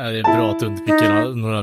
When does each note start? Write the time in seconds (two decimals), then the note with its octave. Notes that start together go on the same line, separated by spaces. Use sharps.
0.24 E4 A5
0.87 D#4